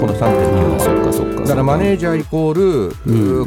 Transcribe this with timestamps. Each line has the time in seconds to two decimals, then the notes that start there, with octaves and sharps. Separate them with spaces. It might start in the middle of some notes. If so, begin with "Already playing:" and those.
Already playing: G2 D3 A3 C5
0.26 G2 E3 G3 G4 C5
0.80 C5
0.85 A2 G3 E4 A4
1.44 A2 A3
2.04 E3 A3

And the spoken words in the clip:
この3点っていうのは。そっかそっかだからマネージジャーイコール、うん。